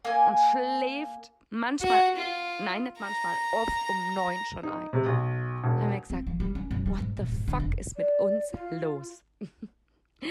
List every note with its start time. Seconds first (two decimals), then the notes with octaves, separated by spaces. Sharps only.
0.05 A#3 G#5
1.81 F#4 F#5
2.16 F4
2.99 A#5
4.63 D#4
4.93 C3
5.06 B1
5.64 E1
6.10 C4
6.27 F3
6.40 G3
6.55 C#4
6.71 F#2
6.86 G3
6.98 G#2
7.18 A2
7.32 G#2
7.48 D3
7.60 F1
7.96 D5
8.52 F4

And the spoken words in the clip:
und schläft manchmal, nein, nicht manchmal, oft um neun schon ein. Dann haben wir gesagt, what the fuck ist mit uns los?